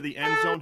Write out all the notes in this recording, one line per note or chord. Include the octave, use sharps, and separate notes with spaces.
A4